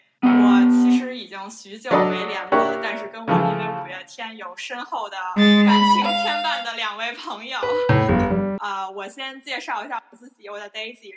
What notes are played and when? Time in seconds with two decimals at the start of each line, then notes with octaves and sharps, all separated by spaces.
0.23 B3 G4 G5
1.91 F#3 D4 A4 D5 D#5
2.52 A#3 D4 E4 G4 C#5 F#6
3.28 C#3 E3 F3 A3
5.35 G#3 A6
5.68 B5
6.04 F5
7.63 B4
7.89 A2
8.09 G1
8.30 G3